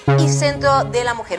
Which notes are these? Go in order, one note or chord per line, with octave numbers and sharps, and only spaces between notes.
C#3